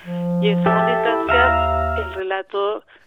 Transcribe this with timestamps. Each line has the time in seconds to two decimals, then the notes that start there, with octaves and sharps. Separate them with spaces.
0.06 F3
0.66 G4 A4 E5
1.05 E4
1.29 D#2 E5 F5 A#5